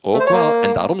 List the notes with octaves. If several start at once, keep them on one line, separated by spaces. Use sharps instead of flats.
A3
C5
C#5
A#3